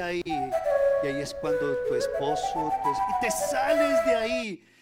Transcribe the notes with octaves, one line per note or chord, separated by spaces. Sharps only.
G5
F#5
E5
D5
C#5
B4
A4
B4
C#5
E5
F#5
G5
A5
G5
B5
G5
F#5
E5
D5
E5
E5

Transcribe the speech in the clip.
ahí. Y ahí es cuando tu esposo, tu y te sales de ahí